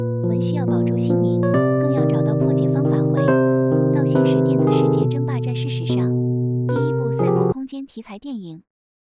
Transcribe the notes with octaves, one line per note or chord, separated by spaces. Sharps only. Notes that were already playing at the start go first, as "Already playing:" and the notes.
Already playing: A#2 B4
F3
A#2
F3
C#5
C3 D5
D#3
C3
D#3
C#5
C3 C5
D#3
C3 B4
D#3
G#4
A4
B2
B2
B4
C3 A#4
F3 G#4
G4
F#4